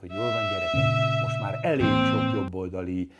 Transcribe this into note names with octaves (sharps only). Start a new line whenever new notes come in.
E5
A#2 C#3 C#4
A2 E3 A#3 C4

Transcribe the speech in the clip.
hogy jól van gyerekek, most már elég sok jobboldali